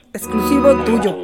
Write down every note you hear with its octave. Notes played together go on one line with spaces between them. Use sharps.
D#2 F#3 B3 D#6